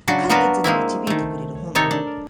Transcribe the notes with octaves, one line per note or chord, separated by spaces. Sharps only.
C#3 F#3 D4 F#4
A#3 B3 D4 F#4 A#4 B4
G#3 A#3 C4 E4
D#3 A3
C3 D#3 D#4 A4 C#5 A5
D4